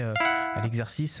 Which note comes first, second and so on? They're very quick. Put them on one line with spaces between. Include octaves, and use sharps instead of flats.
F5 E4 F#5